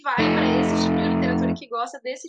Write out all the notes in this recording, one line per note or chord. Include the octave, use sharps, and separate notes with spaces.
F2 A3 D#4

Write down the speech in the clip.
vai para esse tipo de literatura e que gosta desse